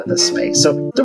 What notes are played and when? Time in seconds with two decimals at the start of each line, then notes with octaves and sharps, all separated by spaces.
0.06 F3
0.31 D4
0.55 D3